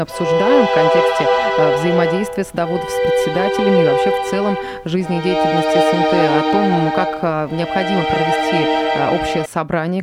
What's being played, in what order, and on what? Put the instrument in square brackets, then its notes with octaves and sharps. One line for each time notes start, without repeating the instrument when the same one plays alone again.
[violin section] G4 B4 E5 G#5
G4 B4 G5
D#4 A#4 D#5 G5
D#4 A#4 E5 G5